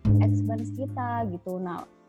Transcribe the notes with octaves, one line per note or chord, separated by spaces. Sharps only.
G#2 D4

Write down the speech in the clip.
expense kita gitu. Nah